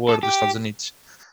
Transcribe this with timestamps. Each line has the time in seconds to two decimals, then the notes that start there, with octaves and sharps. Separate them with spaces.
0.09 A4
0.23 G4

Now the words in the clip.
ouro dos Estados Unidos,